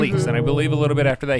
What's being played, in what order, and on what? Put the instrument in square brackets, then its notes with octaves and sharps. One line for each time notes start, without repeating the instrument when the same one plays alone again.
[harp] G#2 C3 D#3 C#4